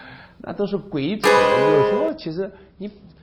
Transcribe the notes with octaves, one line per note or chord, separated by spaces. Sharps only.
G3 G#3 G#4 B4 C5